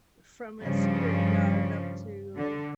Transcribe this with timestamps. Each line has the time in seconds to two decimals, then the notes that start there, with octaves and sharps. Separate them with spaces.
0.60 G2 C#3 F3 G3
2.37 D3